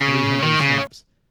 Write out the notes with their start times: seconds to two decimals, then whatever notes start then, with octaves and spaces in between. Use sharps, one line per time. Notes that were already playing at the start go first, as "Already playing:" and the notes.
Already playing: C#3
0.43 D#3
0.60 C#3